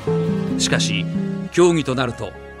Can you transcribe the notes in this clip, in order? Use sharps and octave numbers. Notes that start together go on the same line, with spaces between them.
E3 A4
G3
C4
E3
E3
G3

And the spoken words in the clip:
しかし競技となると